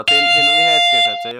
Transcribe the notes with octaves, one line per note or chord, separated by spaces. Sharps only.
F5